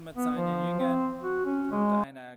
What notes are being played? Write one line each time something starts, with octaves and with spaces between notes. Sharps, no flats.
B3
F3
C4
F#4
C#4
G#3